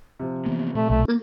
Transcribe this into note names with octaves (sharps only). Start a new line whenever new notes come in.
C3 F3
E3 A#3 B3
A#2 A3
B1 A3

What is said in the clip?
Угу.